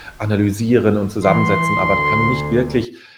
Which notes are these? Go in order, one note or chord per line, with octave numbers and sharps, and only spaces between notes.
E3 C6
D2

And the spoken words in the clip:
analysieren und zusammensetzen, aber kann nicht wirklich